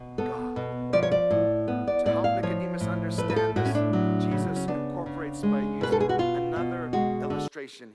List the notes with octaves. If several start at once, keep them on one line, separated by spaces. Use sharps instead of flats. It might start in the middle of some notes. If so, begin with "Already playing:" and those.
Already playing: B2
B3 A4
B2
F3 D5
C#5
D5
A2
B3
D5
A2 D5
F5
F3 C#5
A2
A3 B4
B4
A4
A2 F#4
C#4
D4
F#3
C#3
C#4
B3 D4
C#3
G#3
B2 B4
A4
G#4
F#4
B3 F4
B2
G#3 F#4
D3